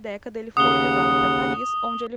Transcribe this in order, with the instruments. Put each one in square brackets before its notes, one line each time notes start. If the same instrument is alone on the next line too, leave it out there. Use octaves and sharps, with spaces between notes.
[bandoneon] D#2 C#3 F#5 [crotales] D#6 G7